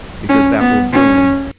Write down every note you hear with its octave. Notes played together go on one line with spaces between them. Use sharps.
C#4
B3
C#4